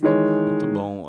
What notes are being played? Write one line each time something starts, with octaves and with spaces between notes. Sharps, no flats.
D#3 E3 G#3 C#5